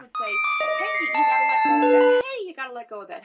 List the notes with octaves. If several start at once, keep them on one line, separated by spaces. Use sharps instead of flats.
D#6
D7
D6
D#5
C#7
C7
A5
C7
A5
D4
B4
B5